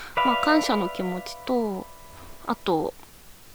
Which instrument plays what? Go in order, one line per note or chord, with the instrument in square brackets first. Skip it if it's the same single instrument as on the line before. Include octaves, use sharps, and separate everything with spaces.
[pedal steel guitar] B4 D5 E5 F5 B5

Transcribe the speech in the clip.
まあ感謝の気持ちとあと